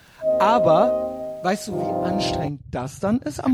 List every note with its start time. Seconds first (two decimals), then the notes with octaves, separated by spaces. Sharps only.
0.24 D#2 C4 D#5
1.70 G2 C3 F3 D#4 F4